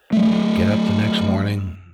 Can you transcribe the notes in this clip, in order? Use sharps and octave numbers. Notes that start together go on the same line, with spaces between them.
F#3 A3